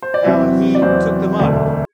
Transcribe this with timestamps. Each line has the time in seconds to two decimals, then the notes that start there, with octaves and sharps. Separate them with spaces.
0.02 C5
0.14 D5
0.24 E2 C3 F#3 C4 E5
0.75 D5
0.81 E2 C3 F#3 C4 C5
1.39 E1 D2 D3 A3 D4